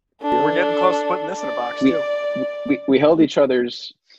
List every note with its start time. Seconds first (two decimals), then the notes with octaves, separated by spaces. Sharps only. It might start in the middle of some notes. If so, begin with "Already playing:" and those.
0.22 D4 A4
1.39 D5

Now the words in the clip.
We're getting close to putting this in a box We- too. we, we held each other's